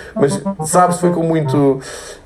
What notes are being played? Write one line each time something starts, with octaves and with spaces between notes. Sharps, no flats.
A3
G3
G3
D#3
F3
F3
F3
C3